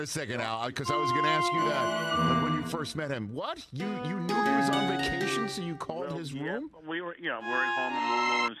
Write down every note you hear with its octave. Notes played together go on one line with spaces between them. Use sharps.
F4 F5 C6
E3 A3 D4 F#6
E2 A#3 D6
B3
G#4
C#3
F#5
A#5
G4
F4 G#5
D4 A#5 C6 E6 C7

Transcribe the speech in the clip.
a second, Al, because I was going to ask you that. Like when you first met him, what you you knew he was on vacation, so you called well, his yeah, room? We were, you know, we're in Honolulu, and